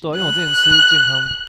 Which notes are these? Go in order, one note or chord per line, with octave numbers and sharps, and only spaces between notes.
F#6